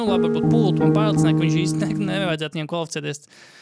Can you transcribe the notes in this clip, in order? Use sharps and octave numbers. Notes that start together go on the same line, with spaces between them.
A#3 G#4
D#3
D#3 A#4
D#3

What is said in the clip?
Nu, labi, varbūt pultu man pārliecināja, ka viņš īsti ne, nevajadzētu viņam kvalificēties.